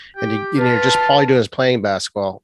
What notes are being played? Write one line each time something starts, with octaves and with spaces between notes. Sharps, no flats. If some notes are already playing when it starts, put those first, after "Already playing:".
G4 G5
F4 B4 A5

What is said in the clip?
And you, you know, you're just all you're doing is playing basketball.